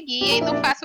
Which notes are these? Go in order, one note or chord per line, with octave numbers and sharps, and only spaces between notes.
A#2 F3 G4
A#4
E4
D4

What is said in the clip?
guia e não faço